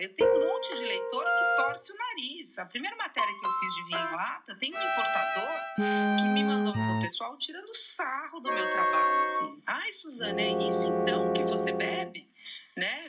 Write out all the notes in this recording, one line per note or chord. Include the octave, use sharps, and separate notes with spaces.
A#4 C5
F5
C6 C#6
C6 E6
E4 F4 F#6 G6
E5 G5
G#3 G5
A2 A#5
D#4 F#4 C5 C#5 C#6
F#2 F3 G#3 F#4 G4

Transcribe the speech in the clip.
Eu tenho um monte de leitor que torce o nariz. A primeira matéria que eu fiz de vinho em lata, tem um importador que me mandou do pessoal tirando sarro do meu trabalho, assim. Ai, Suzana, é isso então que você bebe? Né?